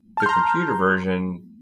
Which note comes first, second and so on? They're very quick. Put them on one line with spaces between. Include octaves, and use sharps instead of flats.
A5 F6 G6 C6 A#5